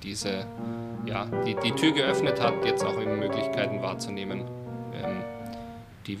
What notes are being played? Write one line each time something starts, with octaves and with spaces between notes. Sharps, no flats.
A#3
A#2
A#2
G3 G4 B4
A#4 C#5
C#3
A#4
G3 G4 B4
B4 D5
G3 A#4 C#5
G4 B4
G3 A#4 C#5
B4 D5
C#3
C#5 E5
B2
A#3
B2
A#3
A#3 D5 F#5
A#3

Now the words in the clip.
diese, ja, die, die Tür geöffnet hat, jetzt auch eben Möglichkeiten wahrzunehmen, ähm, die